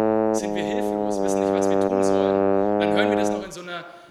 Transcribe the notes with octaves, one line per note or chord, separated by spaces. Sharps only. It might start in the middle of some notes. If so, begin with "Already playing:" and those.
Already playing: A2
G#2
G2
G2
G#2